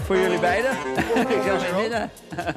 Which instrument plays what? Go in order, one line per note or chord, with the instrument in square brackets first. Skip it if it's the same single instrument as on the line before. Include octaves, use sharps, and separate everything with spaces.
[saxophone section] B2 [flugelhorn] A3
[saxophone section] D3
C3
D3
C3
D3
C3
A2
B2
[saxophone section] B2 [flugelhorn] C4
[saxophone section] C3
B2